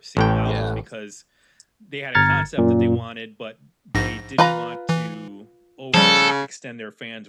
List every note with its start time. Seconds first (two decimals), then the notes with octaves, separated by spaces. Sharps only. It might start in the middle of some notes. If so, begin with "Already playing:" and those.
0.17 A1 A2 G5
2.15 G1 A#5 F6 G#6 A6 C#7
2.58 F#2 A#2
3.95 A#1 G#2 A#6
4.38 E3 F4 B4 A#5
4.89 E3
5.94 C#3 F3 G3 A4